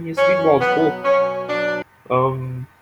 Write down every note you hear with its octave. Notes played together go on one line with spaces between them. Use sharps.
F#2 E3 C#4
B2 F#3 B3
B2 F#3 C#4
B2 F#3 D4